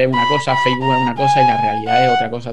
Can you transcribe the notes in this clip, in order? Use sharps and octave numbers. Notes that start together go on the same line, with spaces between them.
B5
B5
A#5
G#5
F#5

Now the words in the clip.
es una cosa, Facebook es una cosa y la realidad es otra cosa